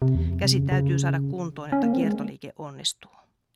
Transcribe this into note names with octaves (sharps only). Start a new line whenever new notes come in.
C3
E2
F2
C3
C#3
C#3
C#4
A#3
C4
G#3